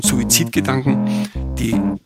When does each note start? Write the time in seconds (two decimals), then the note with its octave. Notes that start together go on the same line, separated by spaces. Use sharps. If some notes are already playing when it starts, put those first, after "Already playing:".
0.04 G#1 G#3
0.29 A#2
0.55 G2
0.86 B2 G#3
1.35 C2
1.72 D1 G3 G#3 D4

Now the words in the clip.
Suizidgedanken, die